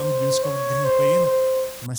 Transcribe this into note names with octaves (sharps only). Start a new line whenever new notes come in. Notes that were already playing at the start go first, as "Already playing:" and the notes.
Already playing: C5
C#5
C5
C5